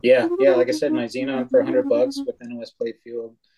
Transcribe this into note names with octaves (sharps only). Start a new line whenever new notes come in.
E4
F4
G4
F#4
F4
D#4
D#4
C#4
B3
C4
C#4
E4
D4
C#4
D4
C#4
C#4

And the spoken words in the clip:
Yeah, yeah. Like I said, my Xenon for 100 bucks with NOS Playfield.